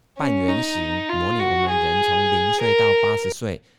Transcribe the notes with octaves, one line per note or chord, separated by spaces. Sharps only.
C#4
D#4
F4
F#4
G#4
A#4